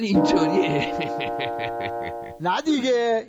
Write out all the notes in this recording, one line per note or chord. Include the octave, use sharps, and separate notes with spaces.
A#2 D4 D#4 B4